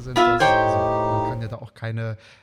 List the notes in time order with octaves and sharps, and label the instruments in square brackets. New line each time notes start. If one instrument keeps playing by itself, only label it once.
[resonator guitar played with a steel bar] B3 F4 E5
[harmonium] A2 D#4 G4 [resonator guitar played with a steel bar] C5 C#5 G5